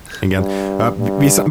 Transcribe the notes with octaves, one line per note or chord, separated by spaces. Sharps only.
G2
G2